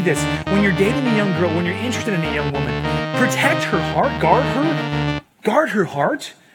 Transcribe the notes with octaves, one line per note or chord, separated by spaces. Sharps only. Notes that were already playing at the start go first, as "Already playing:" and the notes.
Already playing: D3
D#2 D4
D#2 D#4
C4
D4
D3
C4
D#3 A#3
A#3
G2
A3
G2
D#3
D2 A#3
A3
D2 A3
A3
D#3 A#3
C3 C4
D#3 D#4
D#2 G4
D#2 A#3
A3
D#3
A3
D3 G3
A#3
D2 A#3
D4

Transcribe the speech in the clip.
this. When you're dating a young girl, when you're interested in a young woman, protect her heart, guard her, Guard her heart.